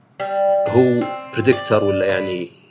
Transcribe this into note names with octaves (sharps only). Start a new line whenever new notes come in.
G3
D4
C4
D5
B4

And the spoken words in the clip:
هو predictor ولا يعني